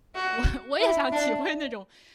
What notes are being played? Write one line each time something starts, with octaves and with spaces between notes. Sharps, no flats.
F#4
E4
D4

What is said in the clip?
我我也想体会那种，